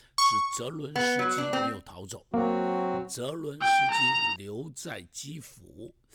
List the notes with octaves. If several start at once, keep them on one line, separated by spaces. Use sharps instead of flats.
C#6
B3
F#3
D4
C4
F#3 A#3 C4 F#4
G5
A#5